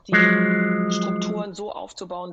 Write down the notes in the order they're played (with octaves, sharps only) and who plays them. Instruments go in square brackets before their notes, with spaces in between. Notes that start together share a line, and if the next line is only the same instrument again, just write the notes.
[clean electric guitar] F3 F#3 G#3